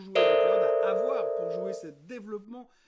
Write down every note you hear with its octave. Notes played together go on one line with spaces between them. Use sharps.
A4 A#4 C5 D5 E5 D#6